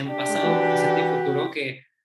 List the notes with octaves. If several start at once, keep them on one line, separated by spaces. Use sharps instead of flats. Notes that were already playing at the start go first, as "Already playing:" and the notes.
D4 G4
E3 F#4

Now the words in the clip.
en pasado, presente y futuro, que,